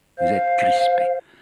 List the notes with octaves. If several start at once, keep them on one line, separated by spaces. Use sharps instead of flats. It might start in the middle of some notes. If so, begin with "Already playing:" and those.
C5 F5